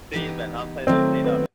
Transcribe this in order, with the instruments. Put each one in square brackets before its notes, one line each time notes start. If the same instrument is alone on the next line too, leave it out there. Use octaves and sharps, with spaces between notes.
[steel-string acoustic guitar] E3 B3 D#4 G4
[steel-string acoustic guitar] D#3 F#3 A3 [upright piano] C4
[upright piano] B3